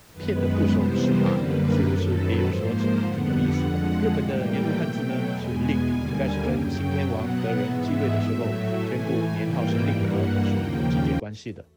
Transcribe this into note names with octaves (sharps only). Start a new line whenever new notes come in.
F#2 D#3 G#3 B3 B4
C3 E3 G3 B3 C5
A#4
F#2 D3 G3 A#3 B4
A#4
F#2 D#3 F#3 A4
B4
G#2 F3 A#3 C5
F2 D3 G3 B3 F#5
F2 D3 F3 G#3
A2 E3 G3 A#3 G5
B2 F#3 A3
E2 B2 G#3 B3 G#5
D#2 D3 G3 A#3
F#2 C#3 F#3 G5
B2 F#3 B3 F#5
G#2 E3 G#3 B3 E5
A2 F#3 A3
A2 E3 A3 G#5
G#5
G#2 E3 G3 A#3 G5
G2 E3 G3 A#3 F#5
D#2 C#3 F3 A#3 G5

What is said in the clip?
，“骗”的部首是“马”，似乎是别有所指，挺有意思的。日本的年度汉字呢是“令”，应该是跟新天王德仁继位的时候宣布年号是令和是有直接关系的。